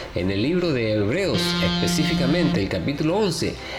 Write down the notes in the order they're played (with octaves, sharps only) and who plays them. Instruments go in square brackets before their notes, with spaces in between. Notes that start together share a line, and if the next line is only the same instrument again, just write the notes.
[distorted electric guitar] F3